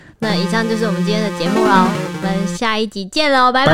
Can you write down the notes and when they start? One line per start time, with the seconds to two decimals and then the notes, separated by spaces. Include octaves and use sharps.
0.22 D#3
0.30 F3
1.46 G#3 C4
1.56 D#4 F#4
1.65 G#3 C4
1.75 F#3 A#3
1.85 F3 G#3
1.95 D#3 F#3
2.05 F3
2.14 D#3
2.24 F3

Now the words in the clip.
那以上就是我们今天的节目喽，我们下一集见喽，拜拜。